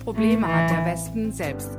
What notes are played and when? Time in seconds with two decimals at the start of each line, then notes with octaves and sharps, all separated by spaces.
0.15 A3
0.46 E3